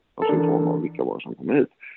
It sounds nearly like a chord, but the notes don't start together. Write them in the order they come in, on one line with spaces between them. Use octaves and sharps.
A4 A#4 D4 E3